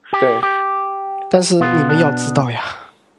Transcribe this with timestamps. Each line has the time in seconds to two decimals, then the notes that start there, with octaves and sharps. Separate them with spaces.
0.13 G4
0.43 G4
1.60 B2 B3 F4
1.89 D4